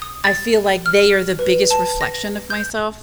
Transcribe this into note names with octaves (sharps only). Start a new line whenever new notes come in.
D#6
A6
F6
B4
A5
A#6
G6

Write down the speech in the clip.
I feel like they are the biggest reflection of myself.